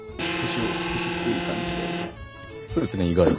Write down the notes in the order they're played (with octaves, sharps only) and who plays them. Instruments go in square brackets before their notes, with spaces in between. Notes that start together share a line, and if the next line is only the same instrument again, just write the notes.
[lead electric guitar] F3 E4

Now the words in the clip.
腰を、腰低い感じで。そうですね、意外と。